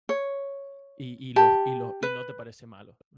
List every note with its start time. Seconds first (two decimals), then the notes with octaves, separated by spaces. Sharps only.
0.09 C#5
1.36 G4 A5
2.03 B4